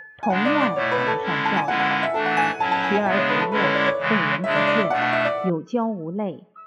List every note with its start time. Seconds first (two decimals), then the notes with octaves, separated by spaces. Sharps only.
0.23 G#5
0.30 C#3 G#3 D4 F#5
0.45 D5
0.61 D5
0.75 B2 A3 E4 C#5
0.91 B4
1.07 A4
1.23 D3 G#3 C#4 E4
1.45 A5
1.57 G#5
1.68 D3 G#3 C#4 E4 F#5
1.79 F#5
1.91 F#5
2.03 E5
2.14 E3 A3 D4 A4
2.26 F#5
2.37 G#5
2.59 F#3 C#4 E4 A5
2.71 A5
2.83 G#5
2.94 G#5
3.06 C#3 G#3 B3 D4 E5
3.18 C#5
3.29 B4
3.40 A4
3.52 D3 G#3 C#4 E4 B4
3.63 C#5
3.75 D5
3.86 C#5
3.98 C#3 E3 G#3
4.44 C#3 G#3 D4 E5
4.56 D5
4.67 D5
4.79 E5
4.90 B2 A3 D4 F#5
5.02 F#5
5.13 E5
5.25 D5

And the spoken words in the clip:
同样谈不上教育。学而不厌，诲人不倦，有教无类，